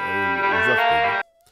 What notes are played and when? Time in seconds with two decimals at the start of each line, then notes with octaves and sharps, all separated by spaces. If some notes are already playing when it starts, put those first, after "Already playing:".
Already playing: G3
0.42 G3
0.52 A3
0.78 A#3
1.05 G3